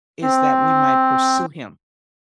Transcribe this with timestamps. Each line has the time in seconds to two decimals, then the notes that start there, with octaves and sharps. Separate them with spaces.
0.22 C4